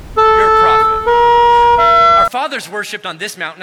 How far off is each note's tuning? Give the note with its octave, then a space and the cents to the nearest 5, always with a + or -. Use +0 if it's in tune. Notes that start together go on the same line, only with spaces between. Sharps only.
A4 -5
A#4 +35
E5 +40